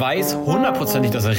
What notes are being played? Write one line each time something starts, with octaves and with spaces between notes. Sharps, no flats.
D3
C4
G#3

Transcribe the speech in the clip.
weiß hundertprozentig, dass er